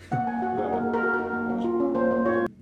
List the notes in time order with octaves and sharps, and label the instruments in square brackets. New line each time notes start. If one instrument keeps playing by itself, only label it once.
[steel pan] A#3 F#5
A#3 G#5
F#4 F#5
D#4 G#4
A#3 A#4
A#3
A#4
F#4
A#4
D#4
A#3
A#3
F4
C#4
A#3 C5
A#3
F4 C#5